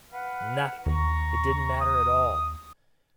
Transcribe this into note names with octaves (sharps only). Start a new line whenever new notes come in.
B4 F5 F#5
D#2 A#5 C#6
D#6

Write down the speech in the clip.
Nothing. It didn't matter at all.